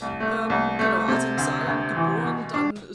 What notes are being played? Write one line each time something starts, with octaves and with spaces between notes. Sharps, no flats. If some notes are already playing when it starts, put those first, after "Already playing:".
Already playing: C2 A3
A3
C2
A3
C3
D2
D2
E3
B2
D4